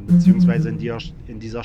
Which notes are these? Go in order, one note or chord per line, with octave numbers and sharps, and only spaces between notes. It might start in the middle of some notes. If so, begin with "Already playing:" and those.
F3
F#3
F3
D#3